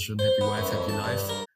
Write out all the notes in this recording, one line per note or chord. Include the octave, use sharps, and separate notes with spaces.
C5
B3
F#2
F2
A5
G2
A#4